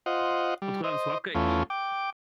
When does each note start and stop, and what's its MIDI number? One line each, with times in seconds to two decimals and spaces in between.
0.06 0.54 65
0.06 0.54 72
0.06 0.54 75
0.06 0.54 78
0.62 0.81 55
0.84 1.18 72
0.84 1.18 75
1.35 1.63 40
1.35 1.63 57
1.35 1.63 61
1.35 1.63 65
1.70 2.10 79
1.70 2.10 86